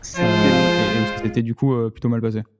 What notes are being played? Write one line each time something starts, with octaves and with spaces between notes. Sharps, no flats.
F3 G#3 F4 C5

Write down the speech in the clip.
euh, et, et où ça s'était du coup euh, plutôt mal passé?